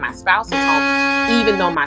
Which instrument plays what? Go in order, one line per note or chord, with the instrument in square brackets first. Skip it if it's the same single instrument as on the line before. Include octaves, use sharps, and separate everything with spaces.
[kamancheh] C#4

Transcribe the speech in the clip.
my spouse's home even though my